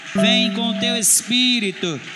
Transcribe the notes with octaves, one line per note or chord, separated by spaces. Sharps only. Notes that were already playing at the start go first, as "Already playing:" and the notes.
G3 E5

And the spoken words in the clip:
Vem com o teu espírito